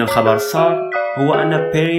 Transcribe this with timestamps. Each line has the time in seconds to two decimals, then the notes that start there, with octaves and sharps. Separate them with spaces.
0.08 C#5 D6
0.26 G#4 F6
0.56 F#4 E5 F5
0.92 D5 F5 D#6 F#6 B6
1.33 F4 G#4 D#5 G5
1.54 G#4 B4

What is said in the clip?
الخبر صار هو أن بيري